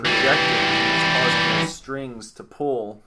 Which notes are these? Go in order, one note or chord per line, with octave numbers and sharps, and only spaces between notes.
E3 G3